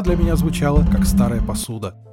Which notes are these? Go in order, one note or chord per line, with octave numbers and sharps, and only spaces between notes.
F3
F#3
F3
F3
F3
G3
F#3
G3
G#3
A3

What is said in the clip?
для меня звучало как старая посуда.